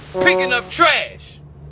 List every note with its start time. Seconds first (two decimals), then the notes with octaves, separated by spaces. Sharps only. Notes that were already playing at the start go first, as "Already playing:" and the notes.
0.15 F#3